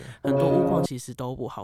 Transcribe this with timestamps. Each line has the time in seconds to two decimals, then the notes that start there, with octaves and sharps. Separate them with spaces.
0.24 C#3 C#5
0.49 D#5
0.63 F3